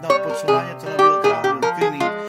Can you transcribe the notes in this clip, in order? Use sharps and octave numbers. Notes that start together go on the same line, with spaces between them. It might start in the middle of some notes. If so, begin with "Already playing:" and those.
Already playing: C3
G3 C#5
A#4
C3 G#4
G3
G4
A#2 G#4
G4
F3 A#4
G#4
G#3 F4